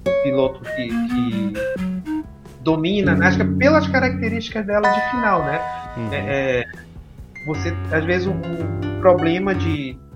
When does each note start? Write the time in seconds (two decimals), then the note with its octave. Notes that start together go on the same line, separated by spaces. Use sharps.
0.06 C#5
0.65 D#5
0.89 A#3
1.09 B3
1.31 G3
1.55 C5
1.77 F#3
2.05 D#4
3.03 F#2 D3
4.83 D#5 F#5 B5 A6
7.35 C7
7.54 F#2
7.91 F#3
8.27 E3
8.43 F4
8.60 G2
8.82 D4
9.18 F#5
9.32 C#7
9.54 F#2